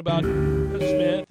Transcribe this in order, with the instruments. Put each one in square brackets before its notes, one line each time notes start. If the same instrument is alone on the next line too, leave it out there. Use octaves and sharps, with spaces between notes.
[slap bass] D3 D#3 F3
[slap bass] A1 D2 G#2 [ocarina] G4
[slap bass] D#3 [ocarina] C#5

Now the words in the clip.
about Smith